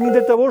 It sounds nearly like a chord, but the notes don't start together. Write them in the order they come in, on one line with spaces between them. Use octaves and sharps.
F#5 A#4 C5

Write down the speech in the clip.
не для того,